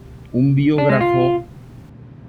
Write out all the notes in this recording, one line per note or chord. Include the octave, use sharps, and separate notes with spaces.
D4
G#3
F4